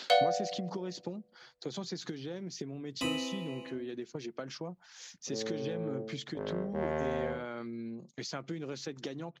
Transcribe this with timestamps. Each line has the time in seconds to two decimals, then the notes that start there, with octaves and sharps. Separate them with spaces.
0.10 B4 D5 F5 F#5 G7
3.01 E3 C4 B5 D#6
5.28 A2
6.35 G#1
6.73 D#2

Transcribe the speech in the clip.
Moi c'est ce qui me correspond. De toute façon c'est ce que j'aime. C'est mon métier aussi. Donc il y a des fois j'ai pas le choix. C'est ce que j'aime plus que tout et, et c'est un peu une recette gagnante.